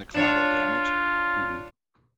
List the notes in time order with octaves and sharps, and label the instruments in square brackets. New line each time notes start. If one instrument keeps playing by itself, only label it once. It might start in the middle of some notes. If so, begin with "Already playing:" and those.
[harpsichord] D4 C#5 [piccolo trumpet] F4